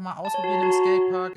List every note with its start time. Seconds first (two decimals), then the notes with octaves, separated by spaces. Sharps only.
0.25 A5
0.34 C#5
0.44 F#4
0.53 A#5
0.63 F#4